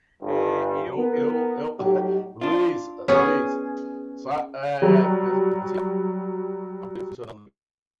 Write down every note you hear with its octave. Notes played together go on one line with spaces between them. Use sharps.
G1 G2
B3 A#4
A2 F#3 G3 D#4 F#4 G4
D4 F4
B3 C#4 G#4 C#5
F#3 G3